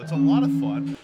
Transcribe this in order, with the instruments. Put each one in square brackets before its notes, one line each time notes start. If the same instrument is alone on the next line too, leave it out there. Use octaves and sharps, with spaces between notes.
[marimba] D#3
E3
C#4